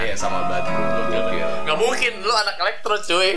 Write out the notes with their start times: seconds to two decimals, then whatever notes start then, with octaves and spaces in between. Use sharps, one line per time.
0.20 F#2 C3 E5 F5 A#5 D#6
0.65 E2 C3 F#3 G#3 E4 C#5
1.29 F#4 A4